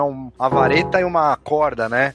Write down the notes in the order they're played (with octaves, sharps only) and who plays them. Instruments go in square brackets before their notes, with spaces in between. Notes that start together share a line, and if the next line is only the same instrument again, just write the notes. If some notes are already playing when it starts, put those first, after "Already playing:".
[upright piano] E2 C#3 F#3 B3 G#4